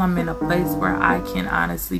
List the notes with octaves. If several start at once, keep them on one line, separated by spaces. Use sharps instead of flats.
B3
D#3
G2
G2
B3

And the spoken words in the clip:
I'm in a place where I can honestly